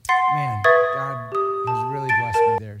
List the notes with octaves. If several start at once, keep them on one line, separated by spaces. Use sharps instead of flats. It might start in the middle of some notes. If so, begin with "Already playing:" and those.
F#5 C6 A6 C7
B4 E5 C#6 D#6 G#6 A6
G4 D#6
A5
A5 A6 D7
A#4 A5